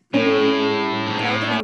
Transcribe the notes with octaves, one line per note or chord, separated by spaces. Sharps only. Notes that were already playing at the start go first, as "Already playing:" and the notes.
A2 C#4
G#2
A2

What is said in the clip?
que... Era otra como